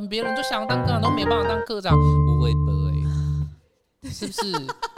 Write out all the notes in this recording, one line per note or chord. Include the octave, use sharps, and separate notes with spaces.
C5 G5
B2
G2 D#3 G3
D3 C6
E1 G#4 A#4
A#5 G6
D#2 D3 C6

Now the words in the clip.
别人都想要当科长，都没办法当科长，无为不为，是不是？